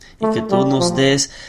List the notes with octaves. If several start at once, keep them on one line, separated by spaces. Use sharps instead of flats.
A3
G3
F3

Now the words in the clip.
y que tú nos des